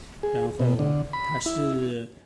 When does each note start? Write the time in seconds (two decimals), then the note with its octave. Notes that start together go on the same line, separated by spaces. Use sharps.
0.23 G#4
0.59 B2
0.79 D3
1.13 B5
1.46 E4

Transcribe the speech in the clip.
然后它是